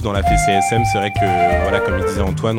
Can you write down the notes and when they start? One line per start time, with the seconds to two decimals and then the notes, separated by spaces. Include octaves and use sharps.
0.23 F5
0.54 G5
1.17 F5
1.28 G5
1.38 F5
1.48 D#5
1.59 D5
1.70 A#4
1.80 A#4
1.90 C5
2.00 A4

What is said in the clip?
dans la FCSM, c'est vrai que, voilà, comme il disait Antoine,